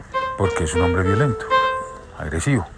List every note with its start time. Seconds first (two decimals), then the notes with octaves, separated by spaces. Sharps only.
0.14 C5
0.44 A#4
0.75 A#4
1.05 A4
1.51 C5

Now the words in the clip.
Porque es un hombre violento, agresivo.